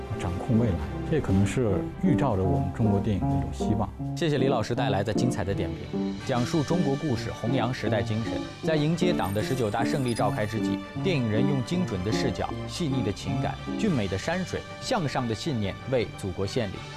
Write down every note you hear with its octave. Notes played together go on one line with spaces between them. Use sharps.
A2
E3 A3
E3
G3 D4
E3
G3 D4
C#3
G3 A#3
C#3
G3 A#3
C#3
F3 A3 D4
C#3
F3 A3 D4
E3
G3 D4
E3
G3 D4
A#2
F3 C#4 E4
A#2
F3 C#4 E4
F3
A3 D4
F3
A3 D4
C#3
G3 D4
C#3
G3 D4
A#2
F3 C#4
A#2
F3 C#4
C#3
G3 C#4 E4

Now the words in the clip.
掌控未来。这可能是预兆着我们中国电影的一种希望。谢谢李老师带来的精彩的点评，讲述中国故事，弘扬时代精神。在迎接党的十九大胜利召开之际，电影人用精准的视角、细腻的情感、俊美的山水、向上的信念，为祖国献礼。